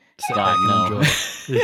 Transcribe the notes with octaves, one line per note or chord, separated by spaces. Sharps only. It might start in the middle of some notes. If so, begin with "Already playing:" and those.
G#5
F#5
D#6
F#5
D#6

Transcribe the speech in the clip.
sit God, back and no. enjoy.